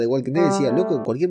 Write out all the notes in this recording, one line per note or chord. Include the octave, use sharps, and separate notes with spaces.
G3
A3